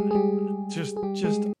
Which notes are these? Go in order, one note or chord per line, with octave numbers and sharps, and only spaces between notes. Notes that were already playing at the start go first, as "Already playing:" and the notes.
Already playing: G3 G#3 G4 G#4
G#4
G3 G4
G#4
G3 G4
G#3 G#4